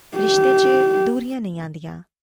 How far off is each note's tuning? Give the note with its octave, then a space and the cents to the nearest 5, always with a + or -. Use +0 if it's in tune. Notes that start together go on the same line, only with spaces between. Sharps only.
G4 -25